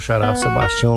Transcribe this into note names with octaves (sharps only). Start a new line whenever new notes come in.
B3
F#4
A#4